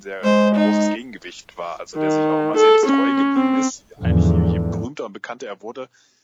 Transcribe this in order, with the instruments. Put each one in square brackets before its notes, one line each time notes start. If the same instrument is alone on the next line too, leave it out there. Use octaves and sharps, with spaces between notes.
[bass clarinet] G#3 [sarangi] C5
[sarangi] D#4
[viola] D#3
A4
C#4
C4
[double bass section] E2 G#2 D3 F3